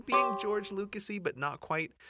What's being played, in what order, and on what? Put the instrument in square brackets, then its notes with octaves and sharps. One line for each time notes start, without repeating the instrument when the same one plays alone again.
[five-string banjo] G4 C#5 [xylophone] C6 D6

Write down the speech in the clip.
being George Lucasy, but not quite,